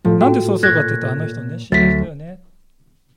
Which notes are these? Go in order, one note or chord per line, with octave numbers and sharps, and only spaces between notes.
A2 F3 F4 A4
F#4 G5
A#2 C#5 F#6 G#6 A#6
D2 F#3 E5 A6 B6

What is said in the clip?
なんでそうするかというと、あの人熱心な人よね。